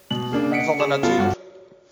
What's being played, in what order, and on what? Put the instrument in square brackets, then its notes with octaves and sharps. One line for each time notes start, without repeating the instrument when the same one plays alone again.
[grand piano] B2 F#7
C#3 A#3 D4
D#5 F#5 B6 C#7 D7
C#3 G#4 C#6 E7
B3 F4 A4
G2 F#4